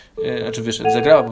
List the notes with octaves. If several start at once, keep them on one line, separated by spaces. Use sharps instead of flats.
A4
A4 F#5 G#6 D#7 F7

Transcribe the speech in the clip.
e, znaczy wyszedł, zagrała po